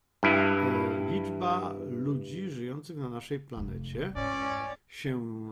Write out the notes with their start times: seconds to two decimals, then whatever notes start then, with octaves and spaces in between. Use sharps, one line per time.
0.23 G2 E4
3.57 F1 F2
4.16 G#2 C#4 D5